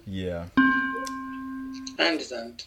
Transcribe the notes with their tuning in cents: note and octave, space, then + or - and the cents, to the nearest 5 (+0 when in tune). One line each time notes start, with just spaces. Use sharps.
C4 +20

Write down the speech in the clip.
Yeah. I understand.